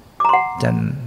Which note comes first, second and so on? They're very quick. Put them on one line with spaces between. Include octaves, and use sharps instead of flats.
D6 A#5 C6 F#5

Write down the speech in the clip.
จัน